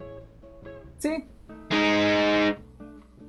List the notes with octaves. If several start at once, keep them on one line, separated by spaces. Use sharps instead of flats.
G#3 D#4